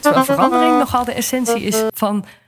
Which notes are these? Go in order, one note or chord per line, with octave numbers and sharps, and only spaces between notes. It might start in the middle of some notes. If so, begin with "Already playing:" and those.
D4
C4
C#4
C4
B3
A#3
A3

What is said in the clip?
Terwijl verandering nogal de essentie is van